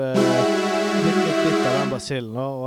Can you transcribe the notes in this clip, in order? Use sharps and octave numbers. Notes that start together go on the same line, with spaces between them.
G3 G#3 E4 F#4 E5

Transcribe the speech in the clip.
eh, blitt litt bitt av den basillen og